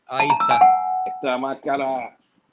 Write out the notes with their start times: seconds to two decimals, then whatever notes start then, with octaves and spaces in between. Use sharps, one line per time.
0.20 A5
0.30 A#5
0.40 E6
0.51 G#5
0.61 F#5